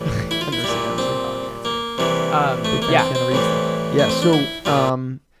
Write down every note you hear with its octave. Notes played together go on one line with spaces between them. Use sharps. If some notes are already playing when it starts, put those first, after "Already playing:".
Already playing: A2 E3 G3
E4
F4
E4
A#2 G3
C4
A#3
C3 E3 G3
A3
A#3
C4
C4
A2 E3 G3
A3
C4
D4
E4
A#2 G3 F4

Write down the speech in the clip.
I think I've never seen that movie. Oh yeah, it's great. Um, Big fan yeah. of Keanu Reeves though. Yeah. So, um,